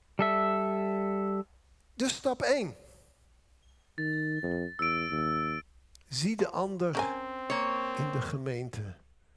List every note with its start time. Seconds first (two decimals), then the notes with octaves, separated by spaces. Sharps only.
0.19 G3 A4 E5
3.98 D#3 A6
4.43 F2
4.79 E2 E6 D7
5.11 D#2
6.39 F3
6.95 C4 C#4 A#4 G#5
7.50 A#3 C#5